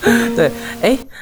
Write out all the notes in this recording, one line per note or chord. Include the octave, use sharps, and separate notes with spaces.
A#3